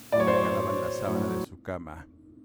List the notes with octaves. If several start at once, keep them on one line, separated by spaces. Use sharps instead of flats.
A2 F#3 C#5 D5
C5
C#5
A2 F#3